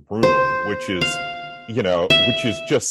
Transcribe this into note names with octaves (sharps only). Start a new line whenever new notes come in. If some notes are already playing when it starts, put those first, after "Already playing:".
C5
F5
E5